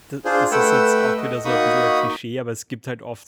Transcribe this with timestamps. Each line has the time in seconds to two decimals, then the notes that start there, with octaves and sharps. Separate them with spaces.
0.25 D4 F4 G#4 C5
0.52 A3 B4 F#5 G5 E6
1.17 D#5
1.45 A#3 D#4 F#4 B5 C#6 D#6